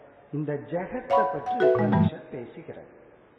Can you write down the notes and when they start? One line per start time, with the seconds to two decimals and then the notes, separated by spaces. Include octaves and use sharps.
1.10 C#5 F5 F#5 B5 C#6
1.46 F#5
1.60 F#4 A4 B4 E5
1.75 A#2 G#3
1.92 G2 E3 G3 A3